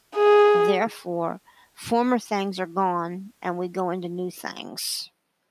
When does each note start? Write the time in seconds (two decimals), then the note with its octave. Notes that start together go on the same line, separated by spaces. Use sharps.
0.16 G#4